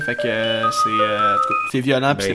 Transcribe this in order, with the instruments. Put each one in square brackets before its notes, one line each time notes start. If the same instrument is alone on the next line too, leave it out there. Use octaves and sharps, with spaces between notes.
[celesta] G6
D5
F#7
D#6
D#6
C5
E6
D#6
D#7